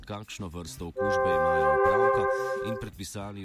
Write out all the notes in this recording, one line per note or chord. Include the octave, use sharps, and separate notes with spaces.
G4 C5